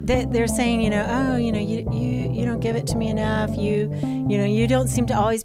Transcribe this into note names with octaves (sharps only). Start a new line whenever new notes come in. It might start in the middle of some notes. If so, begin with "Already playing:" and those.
Already playing: D2
C2 C4
B3
C2 A3
F#3
F#1 G3
E3
F#3
D3
D3
A2 E3
B1 D3
C3 E3
F#3
C3 E3
D3
G1 E3
E3
G1
F#3
A3
D3 G3
G2
C4
C3
C2
A2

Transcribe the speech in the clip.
They, they're saying, you know, oh, you know, you you you don't give it to me enough. You you know, you don't seem to always